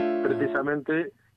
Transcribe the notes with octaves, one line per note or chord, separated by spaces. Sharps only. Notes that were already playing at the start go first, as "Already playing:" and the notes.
Already playing: A3 D4 F4 C#5 E5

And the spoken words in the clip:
Precisamente,